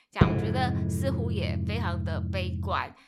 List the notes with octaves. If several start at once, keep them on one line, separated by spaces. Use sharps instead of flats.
F2 G#2 C3 E3